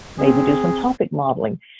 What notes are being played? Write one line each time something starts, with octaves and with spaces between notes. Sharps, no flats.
C4 G#4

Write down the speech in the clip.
maybe do some topic modeling.